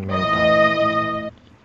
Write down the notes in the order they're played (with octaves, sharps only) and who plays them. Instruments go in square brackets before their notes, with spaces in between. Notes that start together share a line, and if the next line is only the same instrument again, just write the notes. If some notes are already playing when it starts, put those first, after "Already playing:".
[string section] A#1 A2 E3 D#5